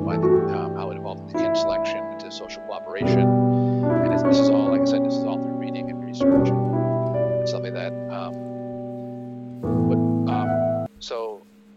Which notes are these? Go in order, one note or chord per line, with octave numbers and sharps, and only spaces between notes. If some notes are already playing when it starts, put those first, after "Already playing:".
Already playing: G2 E3 A3
A4
F#4
G4
E4
B2 G3 B3
D4
E4
D4
E4
D4
C#4
C#4
C#4
B2 G3 B3 D4
E4
D5
A2 E3 B3
F#5
E5